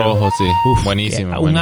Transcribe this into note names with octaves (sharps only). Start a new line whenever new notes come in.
C5
A5
A#5
B5
A#5